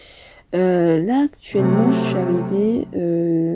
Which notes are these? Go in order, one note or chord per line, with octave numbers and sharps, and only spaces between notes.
C3 F#3 A3